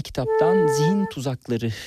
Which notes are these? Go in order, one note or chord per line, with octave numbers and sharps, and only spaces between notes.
A4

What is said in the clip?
kitaptan Zihin Tuzakları